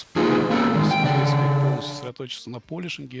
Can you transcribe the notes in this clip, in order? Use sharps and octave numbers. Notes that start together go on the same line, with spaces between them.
D3 F3 A#3 D#4 F4 G#4
A#3 B3 C#4 A4
D3 D#3 G#3
G5
C#3 D4 D5